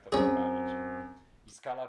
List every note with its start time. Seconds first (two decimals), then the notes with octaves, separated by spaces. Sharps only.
0.12 F#2 C4 C#4 G#4